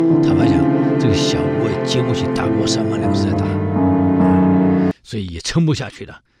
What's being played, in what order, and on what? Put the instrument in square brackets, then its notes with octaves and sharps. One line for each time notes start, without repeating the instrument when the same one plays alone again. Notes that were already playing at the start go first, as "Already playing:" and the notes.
Already playing: [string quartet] C3 F3 A3 C4 [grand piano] E3
[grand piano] D3
C#3
A2
G2
[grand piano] G2 [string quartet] D#3 F#3 A3
[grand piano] F#2
F#2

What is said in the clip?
坦白讲，这个小国也经不起大国三番两次再打了啊，所以也撑不下去了。